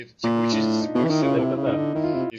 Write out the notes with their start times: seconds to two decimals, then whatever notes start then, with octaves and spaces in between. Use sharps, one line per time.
0.23 A#2 F4
0.52 A2 D4
0.81 D#4
0.94 B2 E4
1.05 E3
1.09 D#3 E4
1.23 C#3 F4
1.37 C3 E4
1.56 C#3
1.66 D#4
1.76 D3
1.95 D#3 E4
2.04 F4
2.13 C3 E4